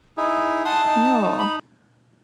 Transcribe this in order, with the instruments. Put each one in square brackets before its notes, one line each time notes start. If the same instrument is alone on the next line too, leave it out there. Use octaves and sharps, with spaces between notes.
[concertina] D#4 E4 G#4
[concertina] F#5 C6 D#6 [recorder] A5
[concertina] D#4
[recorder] B5